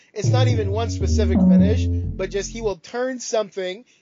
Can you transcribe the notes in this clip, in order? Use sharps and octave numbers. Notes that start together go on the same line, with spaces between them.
A2
F#2
D#2
F#3
F2
F1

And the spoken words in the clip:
it's not even one specific finish, but just he will turn something